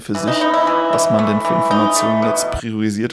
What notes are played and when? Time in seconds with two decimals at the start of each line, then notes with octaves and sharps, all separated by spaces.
0.15 E3
0.27 D#4
0.41 B3 D#4
0.54 E4
0.67 E3
0.93 E3
1.19 A3
1.45 E3
1.71 E3 D#4
1.96 A3
2.22 B2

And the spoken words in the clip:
für sich, was man denn für Informationen jetzt priorisiert